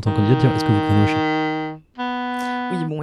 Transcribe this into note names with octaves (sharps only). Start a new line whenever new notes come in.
D#3
B3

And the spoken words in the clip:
tant que candidat, dire est-ce que vous greenwashez? Oui, bon,